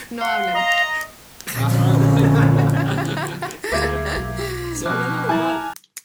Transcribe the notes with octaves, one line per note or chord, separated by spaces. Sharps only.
F5 F#5 C6
D#5 A#5
A#1 F2 A#2 D3 F3 C#4
D2 G#3 A#3 E5 D6 G6 G#6
B1
F2 B2 F3 D6 F6 F#6
E4 G#5 A#5 G6 A6
A5 F7